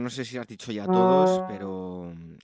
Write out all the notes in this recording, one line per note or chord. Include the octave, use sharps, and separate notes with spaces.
F#3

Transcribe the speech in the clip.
no sé si has dicho ya todos, pero mm,